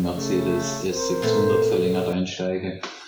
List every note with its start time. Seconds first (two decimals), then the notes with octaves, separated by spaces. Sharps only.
0.15 C#3 A3
0.90 C4 A#4 C5
1.22 A#2 A3 B3